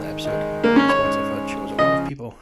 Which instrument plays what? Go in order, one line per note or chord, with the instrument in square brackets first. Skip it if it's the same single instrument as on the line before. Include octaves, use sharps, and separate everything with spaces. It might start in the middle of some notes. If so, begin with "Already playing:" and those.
Already playing: [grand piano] D#3 G#3 D#4
D#3 G#3 D#4
[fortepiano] A#3
C#4
C#5
[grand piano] G#2 G#3 C#4
[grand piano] C#3 F3 C#4 [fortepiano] D#5